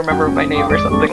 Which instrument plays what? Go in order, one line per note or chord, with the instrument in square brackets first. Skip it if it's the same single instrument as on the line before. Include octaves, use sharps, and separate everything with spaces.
[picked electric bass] F#2 [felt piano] F#4 F#5 G5
[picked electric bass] F#1 C#4
[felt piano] D#6
[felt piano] C#2 F#2 C6 [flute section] F5 G5 D6
[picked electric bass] G#1 F2 G#3 [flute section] D5 D6 [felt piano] D7
[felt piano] G3 A3 C4 [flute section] D4 C#6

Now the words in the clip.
remember my name or something